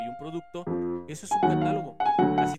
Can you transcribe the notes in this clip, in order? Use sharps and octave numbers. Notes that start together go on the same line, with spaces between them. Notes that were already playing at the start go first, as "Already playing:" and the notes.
Already playing: F5
F2 F3
G#5
D#2 D#3 F#3 F#5
F5
F#5
G#5
D2 D3 F#3 F#5
F#5